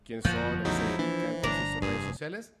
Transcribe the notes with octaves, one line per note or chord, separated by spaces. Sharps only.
G1 F2 F3 A#3 F#4
A1 E2 C#3 F#3 A3 D#4 E4
E3 D4
G1 D4 A#5
F1 G2 G#4